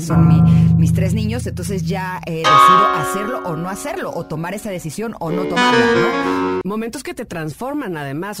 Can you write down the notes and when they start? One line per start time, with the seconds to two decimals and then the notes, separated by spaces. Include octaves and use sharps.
0.10 F2 A#2 C#3 E3
2.44 C#4 F#4 C5 D#5
5.29 D2
5.56 B3
5.72 A#3
5.95 F3
6.12 C#4
6.24 F#2